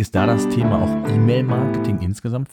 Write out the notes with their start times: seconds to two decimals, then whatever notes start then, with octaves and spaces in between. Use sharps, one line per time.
0.16 B2 G3 D4 G4
0.60 D2 D3 A3 E4
1.04 D3 G3 B3
1.48 A2 E3 B3 E4 G4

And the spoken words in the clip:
ist da das Thema auch E-Mail-Marketing insgesamt